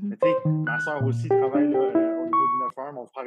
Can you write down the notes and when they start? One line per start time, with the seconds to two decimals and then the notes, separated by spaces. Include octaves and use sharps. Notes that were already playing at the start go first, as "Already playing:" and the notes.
0.23 C5
0.45 D#3
0.67 F#6
1.01 A#2
1.31 G4
1.55 D4
1.74 G4
1.95 E4
2.33 C#6